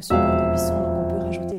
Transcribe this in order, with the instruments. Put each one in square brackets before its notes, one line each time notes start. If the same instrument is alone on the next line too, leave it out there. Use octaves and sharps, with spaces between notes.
[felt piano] E1 F#4 F5 [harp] F2 E5